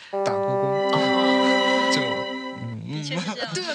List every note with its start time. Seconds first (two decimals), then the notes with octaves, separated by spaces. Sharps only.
0.13 G3
0.77 C4 B5